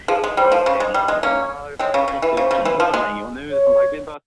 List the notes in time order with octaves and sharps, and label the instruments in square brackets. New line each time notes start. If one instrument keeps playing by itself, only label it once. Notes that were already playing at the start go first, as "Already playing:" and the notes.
[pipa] F3 [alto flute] G#4
[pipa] G#3
[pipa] G3 [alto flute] C5
[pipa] F3
C#3
G#3
G3
G#3
A#3 C#4
[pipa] G#3 C4 [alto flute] C#5
[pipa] C#3
C#3
E3
[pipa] C#3 [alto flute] C5
[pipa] C#3
E3
F3
G#3
[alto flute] C#5